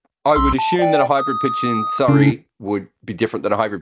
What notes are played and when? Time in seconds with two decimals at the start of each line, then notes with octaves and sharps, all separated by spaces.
0.35 B1 C6 E6
0.59 A5
0.79 D5 G5
1.19 D#6
2.08 C#3 C#4 D4